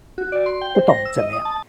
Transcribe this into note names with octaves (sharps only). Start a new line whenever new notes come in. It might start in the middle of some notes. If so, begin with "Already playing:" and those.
F#4
D5
C6
G5
C5
A#6
E6
D#5
D#6
A5